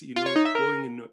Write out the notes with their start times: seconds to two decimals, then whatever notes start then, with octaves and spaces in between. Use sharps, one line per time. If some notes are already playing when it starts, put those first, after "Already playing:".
0.16 F4
0.26 C#5
0.36 D#4
0.45 E5
0.55 A#4